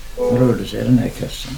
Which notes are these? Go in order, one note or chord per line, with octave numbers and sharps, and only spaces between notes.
B2 G#3 B3 A4 B4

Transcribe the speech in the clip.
man rörde sig i den här kretsen.